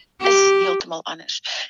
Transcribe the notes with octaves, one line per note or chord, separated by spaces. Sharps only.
G4